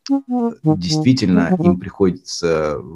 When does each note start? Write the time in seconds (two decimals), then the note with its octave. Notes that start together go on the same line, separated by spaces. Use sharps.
0.09 C#4
0.29 B3
0.40 A#3
0.64 D#3
0.87 D#3
1.33 G#3
1.49 F#3
1.58 D#3
1.63 F3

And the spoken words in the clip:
действительно им приходится